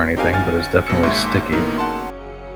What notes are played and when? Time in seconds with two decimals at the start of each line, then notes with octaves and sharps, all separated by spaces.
0.17 C4 D#4 G4 A#4 F5 G#5
0.33 D2 G#5 F6 A6
0.87 C2 B2 E6 C#7
1.03 D#2 G#2 E5 C6 C#6
1.52 A2 D#3 A#3 B3 D#4
1.78 F#5 A5 C6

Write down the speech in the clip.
anything, but it's definitely sticky.